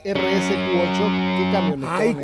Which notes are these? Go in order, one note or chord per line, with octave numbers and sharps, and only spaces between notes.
F#3 C#4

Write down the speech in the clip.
RSQ8. ¿Qué camioneta? ¡Ay, eh?